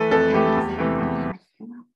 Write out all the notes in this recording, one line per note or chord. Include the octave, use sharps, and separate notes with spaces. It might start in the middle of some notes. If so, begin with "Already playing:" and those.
Already playing: E3 A3 A4 B4
F2 A4
E3 A3 G4
E2
C3 E3 A3
E2